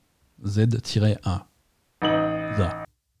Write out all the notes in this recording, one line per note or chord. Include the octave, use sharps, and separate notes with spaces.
A1 D#4 F#7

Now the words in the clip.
Z-A. ZA.